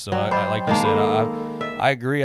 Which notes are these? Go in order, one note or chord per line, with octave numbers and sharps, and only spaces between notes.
F#3 G5
C5 D#5 B5 D6
D#3 G#3 A#3 D#4 C5
G#4 A4 B5
A4 D#5 E5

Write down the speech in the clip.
So I, I like you said, I, I agree.